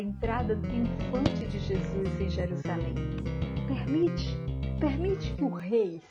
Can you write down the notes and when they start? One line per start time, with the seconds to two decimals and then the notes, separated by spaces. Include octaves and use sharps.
0.08 C2
0.23 F1
0.39 E2 G#3
0.54 C3
0.64 F1 F#3
0.84 F1 F3
0.99 F1 F#3
1.13 F1 G3
1.29 E2 G#3
1.44 F1 D3
1.60 D#2
1.74 F1 D#3
1.89 D#2
2.05 D#2 F3
2.20 D#2
2.35 C#3
2.50 C#3
2.65 A#2 E3
2.80 C2
2.96 A#2 D#3
3.11 C2
3.25 C2 E3
3.41 C2
3.56 C2
3.71 A#2
3.86 C3 D#3
4.02 C3 F3
4.17 C2
4.27 E3
4.32 C3
4.47 C2
4.62 C2
4.78 C2
4.93 C2
5.08 A2 D#3
5.23 B1
5.38 F3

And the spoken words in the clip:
entrada triunfante de Jesus em Jerusalém. Permite, permite que o Rei,